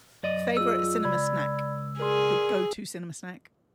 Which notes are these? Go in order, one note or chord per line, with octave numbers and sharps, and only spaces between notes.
F#2 D5 D#5
F4 G#4 E6
C#2 D5 B5 G#6
G#4 A#4 D5 C6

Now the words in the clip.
Favorite cinema snack? Your go-to cinema snack?